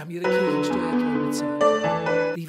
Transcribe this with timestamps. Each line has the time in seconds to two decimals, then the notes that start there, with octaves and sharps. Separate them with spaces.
0.24 F#3 B4
0.47 D3
0.70 E2
0.93 B3
1.15 D3
1.38 D4
1.61 A3 D5
1.84 E3 A5
2.06 D4 B4